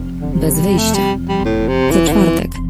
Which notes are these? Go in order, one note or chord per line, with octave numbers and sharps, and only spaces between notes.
D3
C3
G3
A3
G3
G3
A2
C3
E3
D3
E3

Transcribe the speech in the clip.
Bez wyjścia. Co czwartek